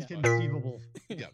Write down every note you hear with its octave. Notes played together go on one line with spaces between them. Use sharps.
A#2 A#4 B6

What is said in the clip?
Inconceivable. yeah.